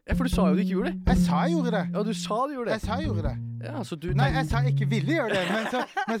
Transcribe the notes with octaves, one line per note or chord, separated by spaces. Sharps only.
F3
F#3
F#3
F3
F#2
G#2
A#2
C#3
D#3
C#3